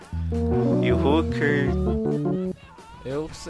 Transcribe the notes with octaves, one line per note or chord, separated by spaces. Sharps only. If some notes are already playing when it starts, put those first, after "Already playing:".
E2
A#3
B2 F#4
C#4
F#3 D4
D#4
E2 E4
A#3
B2
F#3
D2 F4
A3 F4
D3 F#4
F#3 F4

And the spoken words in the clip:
e o Hooker. Eu,